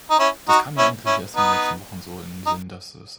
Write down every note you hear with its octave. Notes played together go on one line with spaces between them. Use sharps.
D#4
C#4 E4
D#4 F#4
C#4 E4
C#4 E4
B3 D#4
D#4